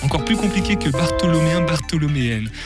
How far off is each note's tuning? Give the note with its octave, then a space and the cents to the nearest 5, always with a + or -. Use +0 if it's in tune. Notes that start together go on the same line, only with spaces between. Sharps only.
A#3 +0 G#4 +0
E4 -15 C5 +0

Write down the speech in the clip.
Encore plus compliqué que bartholoméen bartholoméenne.